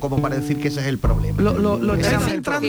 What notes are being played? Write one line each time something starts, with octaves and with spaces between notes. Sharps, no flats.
D3
G#1
F2
A#2
E1 C2 C3 E3